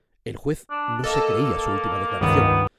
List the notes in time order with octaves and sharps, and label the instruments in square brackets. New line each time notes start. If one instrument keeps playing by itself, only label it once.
[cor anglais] D4
[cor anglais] A#3 [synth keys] A4 D#5
[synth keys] C#2 G2 D#3 [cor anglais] B3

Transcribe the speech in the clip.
el juez no se creía su última declaración,